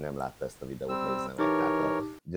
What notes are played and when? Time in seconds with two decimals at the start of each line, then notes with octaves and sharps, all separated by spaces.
0.89 G3 C4 E6
1.38 E3 D#4 G4 A#4 C#5 D6